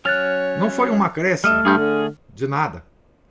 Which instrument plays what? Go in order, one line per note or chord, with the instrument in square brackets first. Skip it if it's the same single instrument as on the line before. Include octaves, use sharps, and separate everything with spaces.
[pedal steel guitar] F#3 C#4 F6 [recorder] C#5 [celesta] F#6 A6 F7
[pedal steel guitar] G3 D#5 E5 [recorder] A3 [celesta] F6
[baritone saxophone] G2 [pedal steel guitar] G#4 D#6 G6
[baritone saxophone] D3 [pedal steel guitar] G#4